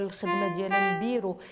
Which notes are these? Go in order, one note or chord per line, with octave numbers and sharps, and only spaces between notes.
F4
G4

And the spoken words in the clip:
للخدمة ديالها للبيرو